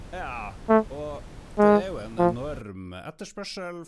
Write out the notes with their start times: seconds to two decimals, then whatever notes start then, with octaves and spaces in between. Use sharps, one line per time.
0.69 A3
1.59 G#3
2.19 F3